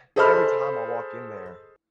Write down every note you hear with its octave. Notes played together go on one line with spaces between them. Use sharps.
G#4 A4 C5 D#5 B5 F6